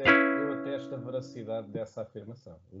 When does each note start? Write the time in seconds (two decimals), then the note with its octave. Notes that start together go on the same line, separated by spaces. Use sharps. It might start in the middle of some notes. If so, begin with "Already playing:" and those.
0.05 C#4 E4 B4 F5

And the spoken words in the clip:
Eu, até, eu atesto a veracidade dessa afirmação.